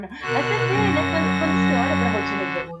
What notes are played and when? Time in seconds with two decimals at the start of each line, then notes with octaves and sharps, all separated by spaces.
0.22 B2 D3 F#4 A#4 F#6
0.70 F#2 C#4 A#6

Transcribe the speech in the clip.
não. Mas você vê, né, quando, quando você olha pra rotina de alguns